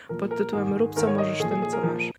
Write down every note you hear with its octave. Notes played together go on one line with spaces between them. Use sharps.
A#2 F3 A#4
A#4
G#2 D#3 G#4
G#2 D#3 A#4
C#5
D#5
A#2 F3 G#4
G#4
G#4
A#4
A#2 F3 A#4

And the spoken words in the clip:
pod tytułem Rób co możesz tym, co masz.